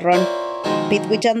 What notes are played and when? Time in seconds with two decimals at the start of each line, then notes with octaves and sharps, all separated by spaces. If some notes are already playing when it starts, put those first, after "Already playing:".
0.12 A#3 C4 E4 F4 C#5 D5
0.64 B2 D#3 F3 G#3 C4 D#4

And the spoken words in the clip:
Ron. Pitwichan